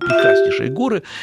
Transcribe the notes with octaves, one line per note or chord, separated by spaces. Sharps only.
F4
E5
G4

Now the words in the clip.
прекраснейшие горы.